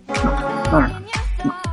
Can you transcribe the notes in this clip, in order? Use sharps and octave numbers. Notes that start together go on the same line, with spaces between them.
G#3 B3 C#4
D3
F3 A3
B2